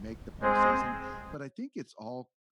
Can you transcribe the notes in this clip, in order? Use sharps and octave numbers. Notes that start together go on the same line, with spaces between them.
G#3 C4 G#4 C5